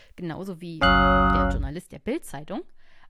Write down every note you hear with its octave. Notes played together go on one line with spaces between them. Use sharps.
G1 C#2 F#3 C#4 F5 D#6 F#6